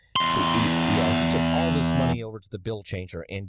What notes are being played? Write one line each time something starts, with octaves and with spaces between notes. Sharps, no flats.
E2 C6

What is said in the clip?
He, he, you know, he took all this money over to the bill changer and